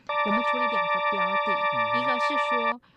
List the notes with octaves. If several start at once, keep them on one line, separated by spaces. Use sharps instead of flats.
D5 A5 A#5 D6